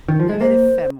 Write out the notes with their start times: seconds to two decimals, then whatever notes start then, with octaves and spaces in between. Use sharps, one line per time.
0.08 D#3
0.20 F3
0.29 G#3
0.40 A#3 C5